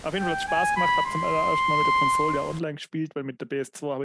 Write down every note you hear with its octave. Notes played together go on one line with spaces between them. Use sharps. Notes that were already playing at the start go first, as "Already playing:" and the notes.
G5
G#5
B5
C6